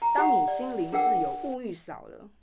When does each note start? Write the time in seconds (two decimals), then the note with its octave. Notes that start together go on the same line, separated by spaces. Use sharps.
0.02 A#5
0.17 G4 F#5 B5
0.48 D5
0.92 D4 G#4 A#4 F#5 G5 E6